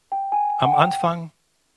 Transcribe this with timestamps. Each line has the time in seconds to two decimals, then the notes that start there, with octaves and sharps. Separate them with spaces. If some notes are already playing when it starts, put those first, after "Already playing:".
0.12 G5
0.32 G#5
0.65 F#5
0.72 G5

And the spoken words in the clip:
Am Anfang